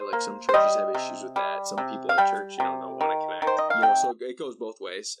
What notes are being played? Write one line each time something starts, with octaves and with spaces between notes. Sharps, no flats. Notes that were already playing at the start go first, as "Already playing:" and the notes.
Already playing: C5
A#3
C5
G3 D#5
C3
G3
C3
F5
G3 G5
C3
D#3
D#3
C5
D#5
F5
C3 G5